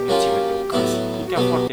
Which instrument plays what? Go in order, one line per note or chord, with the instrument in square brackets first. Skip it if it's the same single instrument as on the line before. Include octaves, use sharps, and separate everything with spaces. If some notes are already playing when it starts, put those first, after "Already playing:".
Already playing: [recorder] G4
[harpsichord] F#3 A#3 C#4 F4
A2 F#3 B3 E4
[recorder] F#4
[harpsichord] B2 F#3 B3 [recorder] G4 A4